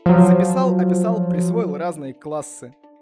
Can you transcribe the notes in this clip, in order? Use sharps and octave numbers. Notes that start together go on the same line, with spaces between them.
F3 F#3